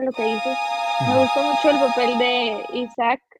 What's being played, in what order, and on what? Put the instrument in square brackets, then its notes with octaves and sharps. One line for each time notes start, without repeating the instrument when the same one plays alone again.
[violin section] F5 G#5 A#5 D#6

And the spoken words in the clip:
lo que dices, me gusta mucho el papel de Isaac